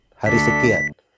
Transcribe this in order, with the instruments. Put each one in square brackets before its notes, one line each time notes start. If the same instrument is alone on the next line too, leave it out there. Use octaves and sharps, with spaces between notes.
[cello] D2 [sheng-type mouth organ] D4 A4 [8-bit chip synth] B6